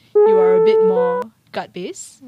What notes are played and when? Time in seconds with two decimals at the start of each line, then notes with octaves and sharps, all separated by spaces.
0.15 G#4
0.26 A4
0.96 B4